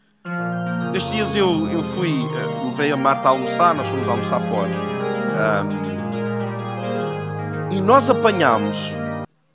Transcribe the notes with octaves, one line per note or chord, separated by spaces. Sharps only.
F3 F6
A#2
A#2 G6
A#3
C#3 D#6
F2
F2 C#6
G#3
C3 D#6
F2
D#6
F2
F3 C6
D#3 C#6
C3 C6
C3
A#3 A#5
G3 A#5
C3
C3 G5
A#3
G3 F5
C3 D#5
C3
A#3 A#4
F3 G#4
G#2 G4
G#2
G#3 G#4
F3 G#4
G2
G#4
G2
G4
G#3
G3 G#4
C3
C3 A#4
A#3
D#3
G2
G2
G#3
G#3
A#2
G#3 A#4
A#2
G3
A#2 G#4
A#2
C5
A#3
D#3 G#4
G#2
G#2
A#3
D#3
G#2
G#2
A#3
D#3 A#4
G#2 C5
G#2
C5
G#3
D#3 D#5
G2
A#3
G3